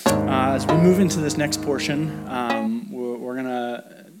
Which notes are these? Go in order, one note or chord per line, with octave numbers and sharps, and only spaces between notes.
D#2 G#2 D4 C#5
G#3 E4 F4
C#4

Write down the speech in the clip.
uh, as we move into this next portion, um, we're, we're going to